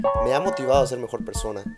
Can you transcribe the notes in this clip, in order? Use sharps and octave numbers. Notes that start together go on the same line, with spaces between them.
C#5 G5 A5 B5 C#6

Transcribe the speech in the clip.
Me ha motivado a ser mejor persona